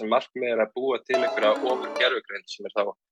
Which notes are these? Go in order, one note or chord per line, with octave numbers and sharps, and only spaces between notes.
E5
G#4
C#4
D#4
A3
D5
D5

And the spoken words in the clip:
sem markmið er að búa til einhverja ofur gerfugrind sem er þá